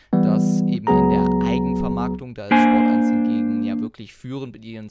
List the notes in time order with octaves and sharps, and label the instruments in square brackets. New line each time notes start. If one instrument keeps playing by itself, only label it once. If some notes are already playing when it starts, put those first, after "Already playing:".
[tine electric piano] E3 G3 B3
C#2 F#3 B3 G#4 A#5
[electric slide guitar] A#3 D4 C5 G#5